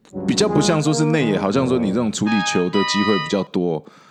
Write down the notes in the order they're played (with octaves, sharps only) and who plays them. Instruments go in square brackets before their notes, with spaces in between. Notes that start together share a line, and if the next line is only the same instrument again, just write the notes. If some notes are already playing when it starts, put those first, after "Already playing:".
[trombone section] C#2 G2 F#3
D#2 G3 G#3 F4 G#4
A#3
D#3 G#3
F2 A#2
[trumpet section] D#4 G#5
D#5 B5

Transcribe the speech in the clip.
比较不像说是内野，好像说你这种处理球的机会比较多。